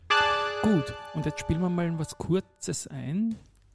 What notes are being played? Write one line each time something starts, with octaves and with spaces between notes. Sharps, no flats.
G#4 D5 A5 F#6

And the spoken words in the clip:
Gut, und jetzt spielen wir mal was Kurzes ein.